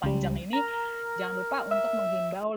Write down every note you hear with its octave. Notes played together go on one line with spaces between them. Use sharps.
C#2 G3
A#4 A#5
E5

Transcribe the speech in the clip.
panjang ini jangan lupa untuk menghimbau